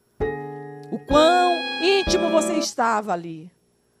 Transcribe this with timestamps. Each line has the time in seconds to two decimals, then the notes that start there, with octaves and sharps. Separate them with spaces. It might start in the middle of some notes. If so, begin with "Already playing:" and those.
0.20 D3 B3 G#4 A#6
1.11 C4 F4 B4 G#5
2.07 F#3 G3 A3 E4 C5 D5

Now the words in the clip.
O quão íntimo você estava ali.